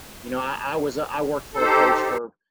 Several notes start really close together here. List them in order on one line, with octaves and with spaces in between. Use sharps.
A4 C5 D#4 G4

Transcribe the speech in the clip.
you know I, I was I worked for a coach for